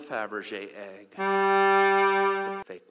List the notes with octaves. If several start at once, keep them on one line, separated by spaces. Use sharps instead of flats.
G3